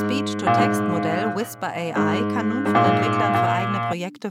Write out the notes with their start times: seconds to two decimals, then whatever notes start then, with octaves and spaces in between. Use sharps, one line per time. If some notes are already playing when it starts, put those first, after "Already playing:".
Already playing: G#2
0.47 A#2
0.58 G#2
1.96 G#2
2.65 G#2
2.75 A#2
2.84 G#2
3.34 A#2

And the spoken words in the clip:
Speech-to-Text-Modell Whisper AI kann nun von Entwicklern für eigene Projekte